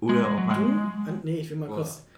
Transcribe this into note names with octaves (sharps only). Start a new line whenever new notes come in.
G#3
G#3
F#3
G#3